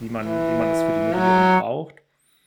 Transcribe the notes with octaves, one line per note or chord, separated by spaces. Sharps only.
E3
F#3